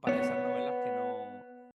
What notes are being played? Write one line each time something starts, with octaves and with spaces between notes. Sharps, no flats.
B3 C#5